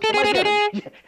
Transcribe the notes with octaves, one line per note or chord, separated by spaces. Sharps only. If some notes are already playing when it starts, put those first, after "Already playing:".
A4
G#4
G#4
F#4
G#4